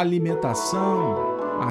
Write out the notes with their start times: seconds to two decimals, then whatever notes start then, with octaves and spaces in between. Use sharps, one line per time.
0.18 A4
0.29 F#3 B4
0.51 A3 E4 B4
0.73 F#3 A4
0.95 A3 E4 A4
1.16 B2 B4
1.38 G#3 D4 B4